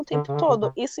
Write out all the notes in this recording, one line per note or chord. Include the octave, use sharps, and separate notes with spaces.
D3
C#3
D3
C#3
C3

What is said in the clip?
o tempo todo. Isso